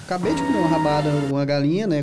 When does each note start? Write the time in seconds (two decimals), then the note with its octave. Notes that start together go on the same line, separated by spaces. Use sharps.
0.23 E2 G2 E3 C#4 D#4 A#5
0.86 A4 F5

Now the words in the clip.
acabei de comer uma rabada, uma galinha, né?